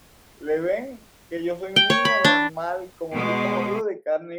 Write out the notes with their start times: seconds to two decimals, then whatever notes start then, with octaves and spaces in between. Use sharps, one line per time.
1.76 G5
1.90 C#5
2.05 B5
2.25 D4
3.13 B2 G#3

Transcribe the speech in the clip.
Le ven que yo soy un niño normal, como tú y como yo, de carne